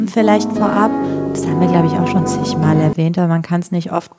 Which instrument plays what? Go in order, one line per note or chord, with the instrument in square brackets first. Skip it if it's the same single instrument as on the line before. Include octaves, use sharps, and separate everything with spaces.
[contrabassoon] G#2 [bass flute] A3 [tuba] B3
[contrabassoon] E2 [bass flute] C#4 [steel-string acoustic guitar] G#4 D#5 G#5
[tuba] G1 [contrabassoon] F#2
[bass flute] B3
[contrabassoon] F1
[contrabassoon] G#1 [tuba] G#2 [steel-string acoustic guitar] D3 G#3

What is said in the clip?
Hm, Vielleicht vorab, das haben wir, glaube ich, auch schon zigmal erwähnt, aber man kann es nicht oft